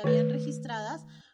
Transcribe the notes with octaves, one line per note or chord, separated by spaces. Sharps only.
D#3 A3 B4